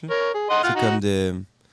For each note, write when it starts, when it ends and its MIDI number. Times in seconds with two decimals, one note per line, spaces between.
0.10 0.30 70
0.10 0.30 73
0.34 0.46 68
0.50 0.59 75
0.50 0.59 78
0.50 0.59 84
0.64 0.71 65
0.64 0.71 77
0.64 0.71 78
0.75 0.95 63
0.75 0.95 66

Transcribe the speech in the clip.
Tu sais, comme de...